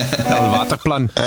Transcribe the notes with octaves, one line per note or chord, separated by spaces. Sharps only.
B3 D4 F#5